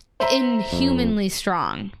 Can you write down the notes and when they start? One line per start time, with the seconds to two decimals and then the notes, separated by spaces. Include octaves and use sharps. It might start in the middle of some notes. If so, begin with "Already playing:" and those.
0.20 C5 E5 A#5
0.72 F2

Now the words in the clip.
inhumanly strong.